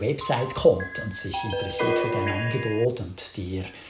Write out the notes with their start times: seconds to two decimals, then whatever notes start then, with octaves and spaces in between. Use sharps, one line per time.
0.21 C6
0.80 G#6
1.34 G5
1.50 B4 G7
1.79 F4 A#4 D#5 B5 C7 D#7
2.26 G#6 A#6 C7 D#7 F7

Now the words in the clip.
Website kommt und sich interessiert für dein Angebot und dir